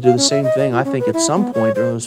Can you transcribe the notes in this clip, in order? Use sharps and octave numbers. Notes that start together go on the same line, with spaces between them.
F5
C#4
E5
D#5
D#5
F4
C#4
B4
E4
B3
C#5
C5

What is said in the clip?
do the same thing, I think, at some point during those